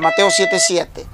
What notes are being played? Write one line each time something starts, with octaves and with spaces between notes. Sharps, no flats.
E5